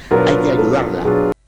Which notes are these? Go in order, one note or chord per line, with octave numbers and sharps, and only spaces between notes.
B2 F#3 B3 D4 F4 A#4
A4
B2 F#3 B3 D4 F4 G#4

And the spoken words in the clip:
Hay que ayudarla.